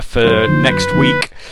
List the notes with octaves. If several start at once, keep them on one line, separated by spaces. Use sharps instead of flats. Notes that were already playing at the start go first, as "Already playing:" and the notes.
F#2 C5
D3 F3 A#3 D#4
F#2 B4
D3 F3 A#3 D#4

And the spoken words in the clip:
for next week.